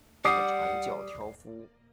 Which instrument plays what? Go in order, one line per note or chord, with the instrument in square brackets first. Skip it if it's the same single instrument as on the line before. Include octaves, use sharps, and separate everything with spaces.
[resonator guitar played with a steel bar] G3 [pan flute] F#5 [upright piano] D6 D#6 C7